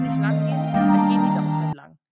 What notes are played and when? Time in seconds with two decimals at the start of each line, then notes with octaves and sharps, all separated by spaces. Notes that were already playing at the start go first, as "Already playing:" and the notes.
Already playing: D#3 A3 C4 F5
0.30 D#5
0.52 G5
0.67 F5
0.73 D#3 G3 A#3 D4 G5
0.89 A#5
0.96 A5
1.17 A#5